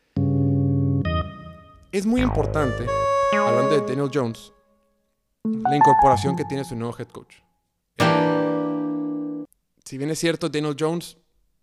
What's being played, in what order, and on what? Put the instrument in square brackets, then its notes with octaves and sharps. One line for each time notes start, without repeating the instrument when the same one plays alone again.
[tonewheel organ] G2 C#3
E2 D#5
[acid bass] G#1
[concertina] D5
C#5
[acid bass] G#3
[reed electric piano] A3
F#5
A5
G#5
G2
F3
[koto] E3 A#3 G4 [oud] D4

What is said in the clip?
Es muy importante, hablando de Daniel Jones, la incorporación que tiene su nuevo head coach. Eh, si bien es cierto, Daniel Jones,